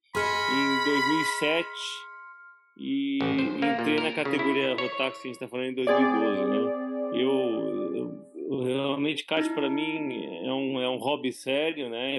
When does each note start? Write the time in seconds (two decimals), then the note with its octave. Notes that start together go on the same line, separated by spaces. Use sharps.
0.15 G#4 D#5 E5 B5 C6 F6 C#7
3.21 A1
3.39 C5
3.62 A#3
3.79 A#2
3.98 A#4
4.25 C#3
4.39 E4
4.78 C#5
5.87 C4 G#4 D5
9.37 D#4 E4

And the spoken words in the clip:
em 2007 e entrei na categoria Rotax que a gente está falando em 2012, né? Eu, eu, eu realmente kart para mim é um, é um hobby sério, né?